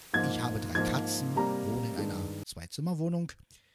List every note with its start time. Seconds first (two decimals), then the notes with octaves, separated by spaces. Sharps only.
0.13 G#2 F3 A#3 G#6
0.75 G#2 F3 A#3 G#6
1.36 C3 G3 A#3 A#5
1.98 G2 D#3 G#3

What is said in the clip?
ich habe drei Katzen, wohne in einer Zweizimmerwohnung.